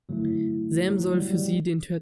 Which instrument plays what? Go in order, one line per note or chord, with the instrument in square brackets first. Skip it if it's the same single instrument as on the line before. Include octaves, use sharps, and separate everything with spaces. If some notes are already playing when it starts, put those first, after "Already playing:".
[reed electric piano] G2 D3 A3 E4 [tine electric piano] F#3
[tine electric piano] F#3
G3
G3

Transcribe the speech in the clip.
Sam soll für sie den